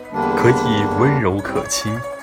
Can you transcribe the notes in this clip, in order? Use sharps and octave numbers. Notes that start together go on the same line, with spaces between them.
E2 D3 G3 A#3 D4
A2 G3 C4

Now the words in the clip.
可以温柔可亲，